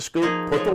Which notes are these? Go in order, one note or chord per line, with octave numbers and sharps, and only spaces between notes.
F3 A#3 D#4 G#4
C#3 F3 G#3